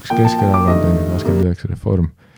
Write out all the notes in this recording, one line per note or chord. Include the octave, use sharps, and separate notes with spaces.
A#2 F3 A#3 G5
A5
G5
D6
G2 D#3 A3 D#5
C3 G3 A#3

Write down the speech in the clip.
üks Keskerakond onju, kakskümmend üheksa Reform